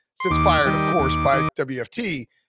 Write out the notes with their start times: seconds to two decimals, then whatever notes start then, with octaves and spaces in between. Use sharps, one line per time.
0.20 C6
0.31 D#2 D6
0.65 D#3 G3
0.99 D#2
1.33 D#3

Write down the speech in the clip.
since fired, of course, by WFT.